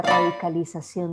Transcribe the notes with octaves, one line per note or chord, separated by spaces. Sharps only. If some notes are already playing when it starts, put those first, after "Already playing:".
D5 F5 B5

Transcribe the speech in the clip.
radicalización